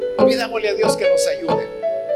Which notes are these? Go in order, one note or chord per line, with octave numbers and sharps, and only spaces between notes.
A2 G#3 C4
E3 A3 C#4
E3 A3 D#4 A4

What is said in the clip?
pidámosle a Dios que nos ayude.